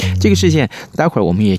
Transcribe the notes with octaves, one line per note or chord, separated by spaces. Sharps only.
F#2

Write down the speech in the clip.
这个事件，待会儿我们也。